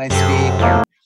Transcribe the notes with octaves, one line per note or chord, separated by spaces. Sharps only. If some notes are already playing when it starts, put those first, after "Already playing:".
F#2 C3 A4
F2 A2 A3 A#3